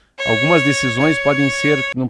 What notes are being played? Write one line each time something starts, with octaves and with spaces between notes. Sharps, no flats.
C#5
C#5